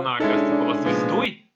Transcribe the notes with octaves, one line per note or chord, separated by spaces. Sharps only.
G#3 C#4 D#4 E4 A4
D4
D4
A#2 F3 G#3 B3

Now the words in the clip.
она, оказывается, была звездой.